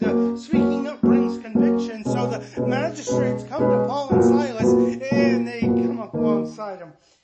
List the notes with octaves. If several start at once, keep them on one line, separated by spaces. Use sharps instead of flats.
F#3 A#3 C#4
F#3 A#3 C#4
F#3 A#3 C#4
F#3 A#3 C#4
B2 G#3 C#4 G#4 B4
B2 G#3 C#4 G#4 B4
B2 G#3 C#4 G#4 B4
B2 G#3 C#4 G#4 B4
A#2 F#3 B3 F#4
A#2 F#3 B3 F#4
A#2 F#3 B3 F#4
A#2 F#3 B3 F#4
D#3 A#3 D#4